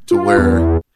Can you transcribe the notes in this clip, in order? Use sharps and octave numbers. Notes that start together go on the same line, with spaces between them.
F4
E2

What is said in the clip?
to where,